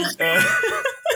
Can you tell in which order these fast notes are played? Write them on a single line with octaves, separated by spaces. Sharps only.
B6 F7 D#7 F#6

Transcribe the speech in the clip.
e,